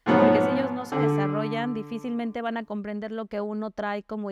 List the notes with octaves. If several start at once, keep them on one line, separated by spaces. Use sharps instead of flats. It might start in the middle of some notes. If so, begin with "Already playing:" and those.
G#2 B2 F3 F#3 B3
D3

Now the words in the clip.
porque si ellos no se desarrollan, difícilmente van a comprender lo que uno trae como